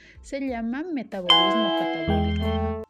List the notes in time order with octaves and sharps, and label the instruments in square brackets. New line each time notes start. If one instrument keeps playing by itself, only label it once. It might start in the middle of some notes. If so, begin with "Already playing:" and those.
[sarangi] E4 [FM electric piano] B4 F#5 G#5 [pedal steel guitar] C6
[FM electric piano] E2 G#3 G5
[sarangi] A3